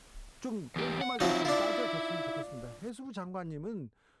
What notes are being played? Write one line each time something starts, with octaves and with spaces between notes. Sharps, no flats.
E2 G4
F#5
F3 F#3 C4 D#4 E4
D4 F4